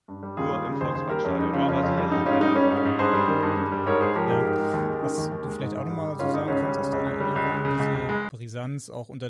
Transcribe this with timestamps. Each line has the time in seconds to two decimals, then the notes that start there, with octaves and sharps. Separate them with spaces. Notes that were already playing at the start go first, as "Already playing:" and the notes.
0.08 G2
0.23 G3
0.37 D#2 F4 G#4
0.52 G3
0.67 C#3
0.81 D#2 G#4 C5
0.95 D#2 G#4 C5
1.09 G3 G4 A#4
1.25 F2 C#4
1.39 G3 D#4
1.53 C#3 C#4 F4
1.68 F2 C#4 F4
1.83 F2
1.97 G3
2.11 G#2 D#4
2.26 G#2 C#4 F4
2.41 G3 D#4
2.55 G3 C#4
2.70 G#2
2.77 C#4
2.85 G#2
2.99 G2 G#4 C5
3.13 G3
3.28 D#3
3.43 G2
3.57 G2
3.72 G3
3.86 G#2 A#4 C#5
4.01 G#3 G#4 C5
4.15 F3 G4 A#4
4.30 G#2 G4 A#4
4.45 G#2
4.59 G#3
4.74 D#2
4.89 G#3
5.02 D#3
5.18 D#2
5.32 D#2
5.46 G#3
5.61 G#2
5.75 G#2
5.90 G3
6.05 G3
6.19 G#2 C#4 F4
6.34 G#2 D#4
6.48 C#2 C#4
6.63 G3
6.77 C#3
6.92 C#2
7.06 C#2
7.20 G3
7.36 C#2
7.50 G#3
7.65 C#3
7.79 C#2
7.94 C#2
8.09 G#3